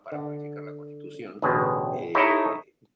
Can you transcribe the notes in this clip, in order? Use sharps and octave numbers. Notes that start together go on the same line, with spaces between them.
D3
A1 D2 B2 G#4
D#4 E4 A4 C#5 D#5